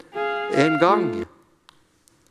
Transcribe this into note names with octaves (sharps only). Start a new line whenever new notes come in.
G#4 F5
F5
A3 F4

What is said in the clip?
en gang,